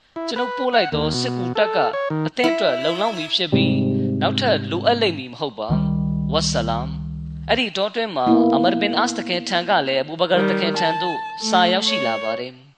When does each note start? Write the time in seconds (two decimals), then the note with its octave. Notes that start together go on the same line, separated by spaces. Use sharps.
0.16 E4
0.36 B4
0.73 F#5
0.92 D#2
1.14 B2
1.56 A4
1.93 C#5
2.10 D#3
2.44 E4
3.52 G#2 C3 G3
5.69 C#2 D#3 F#3 G3
8.27 A#3 B3 E4
10.32 D#3 G3
10.77 A5
11.42 A3
11.88 C#5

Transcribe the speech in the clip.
ကျွန်ုပ်ပို့လိုက်သောစစ်ကူတပ်ကအသင်အတွက်လုံလောက်ပြီဖြစ်ပြီးနောက်ထပ်လိုအပ်လိမ့်မည်မဟုတ်ပါဝတ်ဆလမ်အဲ့ဒီတော့တွင်မှာအမရဘင်အစ်တခင်ထံကလည်းအဘူဘကာတခင်ထံသို့စာရောက်ရှိလာပါတယ်